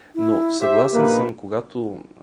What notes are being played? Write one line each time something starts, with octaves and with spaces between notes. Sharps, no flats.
E4
G4 C5 E5
A#1 A#3 D#4 B4